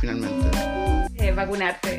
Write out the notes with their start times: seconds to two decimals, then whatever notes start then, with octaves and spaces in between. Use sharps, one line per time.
0.09 C4
0.23 C#4 D#4 B4
0.41 D#5
0.56 D5 G5
0.75 F#4
0.89 D#4